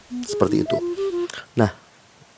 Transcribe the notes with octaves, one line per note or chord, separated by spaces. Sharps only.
B3
G#4
D#4
E5
F4
G4
F4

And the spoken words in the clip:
Seperti itu. Nah,